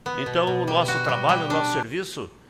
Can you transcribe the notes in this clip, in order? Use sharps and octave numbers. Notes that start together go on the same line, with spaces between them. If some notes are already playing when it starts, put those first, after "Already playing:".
B3
B2
B2
G3
F#4
G3
G3
D4